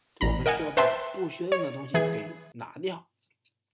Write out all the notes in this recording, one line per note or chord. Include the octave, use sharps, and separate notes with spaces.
A1 A#5 B5
A#4 D#5 F#5 G#5
B4 C5 E5 G5 A5 C6
C#5
E3 G#4 G#5